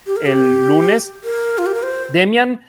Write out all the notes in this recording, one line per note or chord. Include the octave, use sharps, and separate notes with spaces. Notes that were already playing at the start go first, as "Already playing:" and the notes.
G4
A#4
G4
A#4
F4
G4
A#4
C5